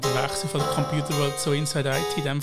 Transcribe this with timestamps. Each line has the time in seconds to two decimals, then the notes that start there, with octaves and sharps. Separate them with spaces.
0.03 G3 G#3 D#4 C5 D#5 E5
0.29 G3
0.58 D2 C4 E4
1.11 D#4 A#4 C5 F#5
1.92 G#4 B4 F#5 A#5